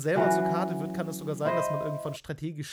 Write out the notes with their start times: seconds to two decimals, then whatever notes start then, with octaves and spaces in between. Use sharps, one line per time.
0.15 E3 F#3 C#4 F#4
1.45 E4 C5 D#5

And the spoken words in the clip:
selber zur Karte wird, kann es sogar sein, dass man irgendwann strategisch